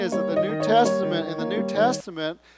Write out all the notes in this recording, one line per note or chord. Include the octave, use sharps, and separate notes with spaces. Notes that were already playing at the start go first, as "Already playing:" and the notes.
Already playing: A#3
G3 C#5
D#3
D#5
D#3
C#5
A#3
G3 C#5
D#3
D#3
A#3
G3
D#3